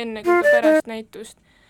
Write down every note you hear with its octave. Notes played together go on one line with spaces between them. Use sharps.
F4
D5
D#4